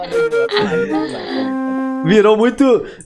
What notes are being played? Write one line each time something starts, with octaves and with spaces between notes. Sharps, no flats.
A#4
A#4
G#4
A#4
D#4
C4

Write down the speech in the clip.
Virou muito.